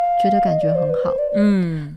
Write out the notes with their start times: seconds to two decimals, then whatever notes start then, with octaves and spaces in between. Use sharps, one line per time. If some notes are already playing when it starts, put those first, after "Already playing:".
Already playing: F5
0.47 D#5
0.61 D5
0.75 C5
0.90 B4
1.03 C5
1.18 D5
1.32 D5